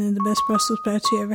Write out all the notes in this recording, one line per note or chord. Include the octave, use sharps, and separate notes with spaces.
C#6
C#6
D#6
C#6